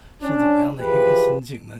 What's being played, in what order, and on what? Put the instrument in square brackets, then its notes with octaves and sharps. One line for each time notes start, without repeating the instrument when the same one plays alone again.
[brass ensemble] C#4 D4
E3 F3 G4 G#4 B4